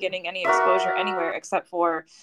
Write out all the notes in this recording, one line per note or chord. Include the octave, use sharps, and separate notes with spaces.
F#4 A#4 D5 E5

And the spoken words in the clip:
getting any exposure anywhere except for